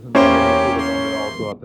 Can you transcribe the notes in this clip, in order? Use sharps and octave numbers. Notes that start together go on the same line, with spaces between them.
E2 A#3 C#4 E4 G4 C5
C6